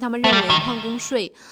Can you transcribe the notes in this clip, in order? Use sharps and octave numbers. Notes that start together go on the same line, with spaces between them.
A3
G3
D#3